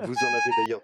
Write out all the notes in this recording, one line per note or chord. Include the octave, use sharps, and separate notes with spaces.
G#5
A#5